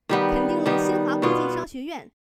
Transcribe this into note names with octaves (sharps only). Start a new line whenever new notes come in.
D#3 G3 B3
D#3 G3 B3
B2 B3 F4